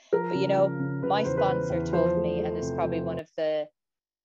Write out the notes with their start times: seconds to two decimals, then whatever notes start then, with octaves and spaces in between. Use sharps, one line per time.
0.13 F3 A#4
0.35 C#3
0.57 F3
0.79 C#3
1.03 C#3 B4
1.14 B4
1.25 E2 C5
1.37 B4
1.48 E2
1.70 E2
1.93 F3 C5
2.16 A3
2.39 A3
2.61 C3
2.84 F3